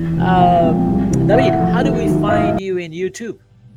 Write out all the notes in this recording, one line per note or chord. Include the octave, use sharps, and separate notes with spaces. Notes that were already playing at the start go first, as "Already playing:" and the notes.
Already playing: E2
C3 F3
G#5
A#2 F5 G5
F3 G#3 C4
C2
C3 E3
A2 E5 F#5
F3 A3
D#2
D#3 F#3
A2 D#5 F5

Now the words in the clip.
Um David, how do we find you in YouTube?